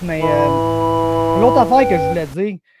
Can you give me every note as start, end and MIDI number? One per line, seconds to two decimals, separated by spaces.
0.21 1.61 45
0.21 1.90 52
0.21 1.61 83
1.76 2.12 42
1.76 2.12 71
1.76 2.12 79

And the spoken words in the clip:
Mais euh, l'autre affaire que je voulais dire,